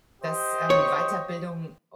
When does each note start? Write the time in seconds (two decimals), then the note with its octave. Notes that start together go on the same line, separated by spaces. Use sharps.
0.22 G4 C5 D#5
0.70 C#5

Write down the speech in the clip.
dass ähm, Weiterbildung